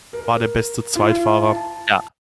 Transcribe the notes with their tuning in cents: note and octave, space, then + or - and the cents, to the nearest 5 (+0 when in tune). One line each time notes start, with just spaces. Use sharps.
A#4 +10
F4 -40
A5 -10